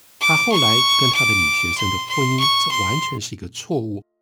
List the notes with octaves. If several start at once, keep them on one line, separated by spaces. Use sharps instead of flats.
D6
C#6
D6
C6
C6
C#6
C6